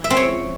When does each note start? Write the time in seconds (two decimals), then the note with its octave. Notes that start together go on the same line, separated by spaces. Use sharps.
0.04 E5
0.10 C4
0.17 C#5